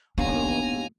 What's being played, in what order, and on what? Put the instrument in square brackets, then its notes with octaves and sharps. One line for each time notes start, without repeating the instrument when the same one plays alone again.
[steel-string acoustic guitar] D#2 [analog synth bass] B3 [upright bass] D4 [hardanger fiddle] G#5 A#5